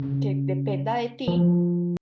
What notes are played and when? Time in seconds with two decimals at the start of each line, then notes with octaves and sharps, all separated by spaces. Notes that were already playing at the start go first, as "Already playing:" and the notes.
Already playing: C#3
1.28 F3